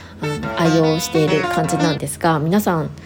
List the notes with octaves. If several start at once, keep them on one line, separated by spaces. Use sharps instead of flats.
A4
A2
F3
B3
F#4
F#3
F4
F2
D4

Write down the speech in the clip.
あの愛用している感じなんですが皆さん